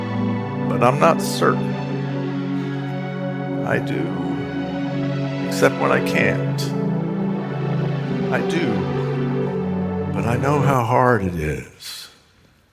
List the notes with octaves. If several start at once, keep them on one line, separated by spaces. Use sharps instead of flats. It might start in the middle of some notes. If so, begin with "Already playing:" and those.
Already playing: A2 G3 B3 A5 B5 C#6
C#3 G3 B3
C#3 F#3 C#4
F#5
E2 C#3 F#3 C#4
C#3 F#3 C#4 E5
B4
A4
C#3 E3 G3
F#4
C#3 F#3 B3 G4
A4
F#2 D3 F#3
B4